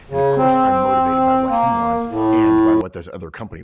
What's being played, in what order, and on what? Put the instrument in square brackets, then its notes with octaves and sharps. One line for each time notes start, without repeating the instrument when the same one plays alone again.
[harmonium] C#3
C4
A#3
A2